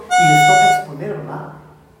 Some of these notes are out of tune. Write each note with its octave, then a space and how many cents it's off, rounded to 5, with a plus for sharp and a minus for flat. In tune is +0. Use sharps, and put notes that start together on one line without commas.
F#5 -20